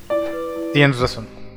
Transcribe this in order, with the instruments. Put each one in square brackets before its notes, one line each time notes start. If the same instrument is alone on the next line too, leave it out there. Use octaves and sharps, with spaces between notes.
[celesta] E4 [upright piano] D5
[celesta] B4
E4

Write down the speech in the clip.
Tienes razón.